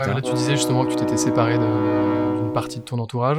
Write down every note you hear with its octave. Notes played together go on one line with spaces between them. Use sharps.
B2 B3 D4 D#4